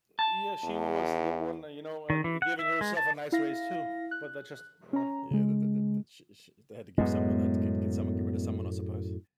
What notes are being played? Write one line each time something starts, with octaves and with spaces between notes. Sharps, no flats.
A5
E2
D#3
E3
F#5
E5
G#3
A5
E4 F5 A#6
F#6
C#4 A#5
C#3 G#3
F#2 A2 G#3 B3